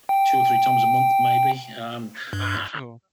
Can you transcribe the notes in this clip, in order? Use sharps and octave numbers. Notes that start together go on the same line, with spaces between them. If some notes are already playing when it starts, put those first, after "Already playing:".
G5
G2